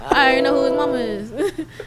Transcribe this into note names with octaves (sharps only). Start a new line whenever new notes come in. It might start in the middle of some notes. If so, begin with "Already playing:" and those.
D#2 E4 B4